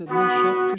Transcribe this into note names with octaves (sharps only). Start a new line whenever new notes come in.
B3 F#4